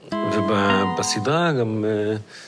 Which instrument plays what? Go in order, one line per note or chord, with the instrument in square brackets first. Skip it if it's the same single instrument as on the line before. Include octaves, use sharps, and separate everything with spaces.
[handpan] G#3 [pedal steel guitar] E4 [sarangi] C6
[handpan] B3 [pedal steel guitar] A#5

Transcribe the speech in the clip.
ובסדרה גם אה,